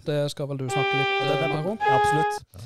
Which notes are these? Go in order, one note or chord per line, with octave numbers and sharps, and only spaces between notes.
G4
G#4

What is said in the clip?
Det skal vel du snakke litt Ja, på- mer om? Ja, absolutt.